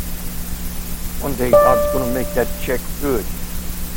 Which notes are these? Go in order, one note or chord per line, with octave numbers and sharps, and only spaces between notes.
D5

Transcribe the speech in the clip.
One day God's going to make that check good.